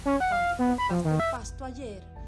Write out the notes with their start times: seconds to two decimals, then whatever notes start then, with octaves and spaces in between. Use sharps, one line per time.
0.05 C#4
0.20 F#5
0.32 F5
0.59 B3
0.78 B5
0.90 F3
1.05 D#3
1.20 E5